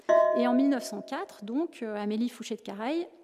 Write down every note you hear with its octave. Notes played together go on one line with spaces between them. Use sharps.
E4 F#4 D#5 E5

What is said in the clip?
Et en 1904, donc, euh, Amélie Fouché de Caraï